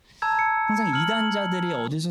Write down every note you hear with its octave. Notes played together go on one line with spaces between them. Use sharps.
A5 A#5 E6 G#6
C#7
F6 F#7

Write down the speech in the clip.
항상 이단자들이 어디서